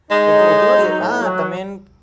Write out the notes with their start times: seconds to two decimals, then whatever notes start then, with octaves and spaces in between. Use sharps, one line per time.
0.10 G#3 D#4
0.33 A2
0.55 D#4
0.78 F#3
1.00 A2
1.22 F#3